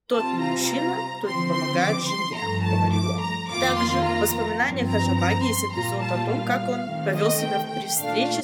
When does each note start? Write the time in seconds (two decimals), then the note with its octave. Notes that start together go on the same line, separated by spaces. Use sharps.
0.13 C3 G3 C4 F4 A5
0.40 A#5
0.68 A#5
1.25 D3 F3 C4 C6
1.52 C6
1.81 D6
2.08 C6
2.36 G2 F3 A3 A#5
2.64 A5
2.92 D6
3.21 A#5
3.48 F2 D#3 A#3 F4 D6
3.76 C6
4.04 A#5
4.61 G2 F3 C4
4.88 A#5
5.17 A#5
5.44 C6
5.72 A#2 G3 A#3 F4 A#5
6.01 A5
6.29 F5
6.85 C3 D#3 A3
7.13 D#5
7.41 G5
7.69 G5
7.97 A#2 A3 D4 F5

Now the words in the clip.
Тот не мужчина, кто не помогает жене, говорил он. Также в воспоминаниях о Жабаге есть эпизод о том, как он повел себя при встрече